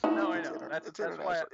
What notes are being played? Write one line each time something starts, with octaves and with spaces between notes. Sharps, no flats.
D#4 E4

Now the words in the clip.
no, I know. inter- That's it's that's why international.